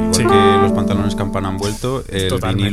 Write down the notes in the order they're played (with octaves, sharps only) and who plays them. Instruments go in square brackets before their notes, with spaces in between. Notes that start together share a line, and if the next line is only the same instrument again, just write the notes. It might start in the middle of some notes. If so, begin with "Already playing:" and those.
Already playing: [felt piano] A3
[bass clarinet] F4
[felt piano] A3 [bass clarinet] G4
[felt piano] A3
G3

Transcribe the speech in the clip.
Igual Sí. que los pantalones campana han vuelto, el Totalmente.